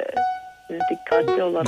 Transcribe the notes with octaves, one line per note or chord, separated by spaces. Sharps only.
F#5
F#5
A#4
F#4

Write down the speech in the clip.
Siz dikkatli olarak.